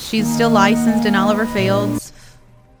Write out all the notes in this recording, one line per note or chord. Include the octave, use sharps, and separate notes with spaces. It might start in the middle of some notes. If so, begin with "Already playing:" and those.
D#3 A#3 D#4 F5 G#5
D#5 F#5
F5 G#5
F5
B4 D#5
A#2 G#3 D4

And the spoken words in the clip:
She's still licensed in all of her fields.